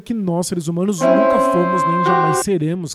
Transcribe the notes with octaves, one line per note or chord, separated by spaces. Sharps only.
C4 C#4 E4 C5
F#4 G4 D6